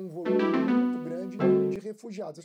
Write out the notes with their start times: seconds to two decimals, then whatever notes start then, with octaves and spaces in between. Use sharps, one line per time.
0.25 G3 A3 D4 F#4 B4
0.39 E4 G4
0.53 A3 C4
0.68 B3
1.39 D3 G3 A3 C4 F#4 C5